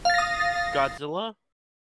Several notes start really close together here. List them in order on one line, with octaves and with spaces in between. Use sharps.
F5 A6 A#6 D#6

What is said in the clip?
Godzilla?